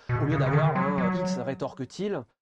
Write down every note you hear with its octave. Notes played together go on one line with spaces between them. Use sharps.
B2
C#3
C#3
D#3
F#3
F#3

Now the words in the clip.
au lieu d'avoir un X rétorque-t-il